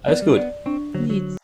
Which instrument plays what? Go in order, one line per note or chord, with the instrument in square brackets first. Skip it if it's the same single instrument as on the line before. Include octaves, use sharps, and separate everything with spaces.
[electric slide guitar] B3 [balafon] D5
[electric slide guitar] G3
[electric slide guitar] B3 [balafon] D5
[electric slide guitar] C4 [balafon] D4
[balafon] D3 [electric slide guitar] F#3
[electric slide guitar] F#3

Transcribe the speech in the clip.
Alles gut. Nee,